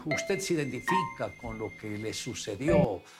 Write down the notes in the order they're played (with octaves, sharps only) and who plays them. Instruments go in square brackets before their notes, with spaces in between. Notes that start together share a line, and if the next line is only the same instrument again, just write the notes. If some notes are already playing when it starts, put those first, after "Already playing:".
[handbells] E5 [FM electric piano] C7
[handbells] A#5 C6 A#6
[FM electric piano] G#1 E3 F#3 [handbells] D5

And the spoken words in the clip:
usted se identifica con lo que le sucedió